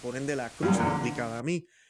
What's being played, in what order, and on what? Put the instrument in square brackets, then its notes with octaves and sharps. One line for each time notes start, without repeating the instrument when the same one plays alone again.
[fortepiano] G2
F#2
A#2
E2
D3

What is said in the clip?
Por ende, la cruz es aplicada a mí.